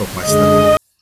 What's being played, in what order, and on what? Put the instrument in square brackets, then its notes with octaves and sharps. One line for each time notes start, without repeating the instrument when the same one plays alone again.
[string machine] F#2 D3 G#3 D4 G#4 [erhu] D#5